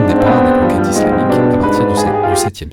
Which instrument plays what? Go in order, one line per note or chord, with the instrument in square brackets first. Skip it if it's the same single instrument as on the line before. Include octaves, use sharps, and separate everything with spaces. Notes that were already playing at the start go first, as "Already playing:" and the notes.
Already playing: [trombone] G#2 [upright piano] D4
[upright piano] C4
C4
B3
[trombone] G2 [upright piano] F3
[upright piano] G3
[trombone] G#2 [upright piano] G#3
[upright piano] C4
[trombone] B2 [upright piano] D4
[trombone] G#2 [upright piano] B4
[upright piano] G#4
G4
G#4
F4
G4